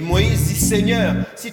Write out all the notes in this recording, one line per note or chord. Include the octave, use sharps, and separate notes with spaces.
D#2 A#2 D3 D#3
A#1 F#3 A#3 C#4